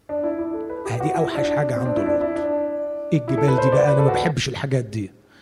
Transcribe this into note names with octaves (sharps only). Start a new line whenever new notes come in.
D4
E4
E4
A4
B4
G4
F#4
E4
E4
D4
C4
D4
E4
D4
E4
D4
E4
A4
B4
C5
D5
B4
A4
F#4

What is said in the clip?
هذه أوحش حاجة عند لوط. إيه الجبال دي بقى؟ أنا ما بحبش الحاجات دي.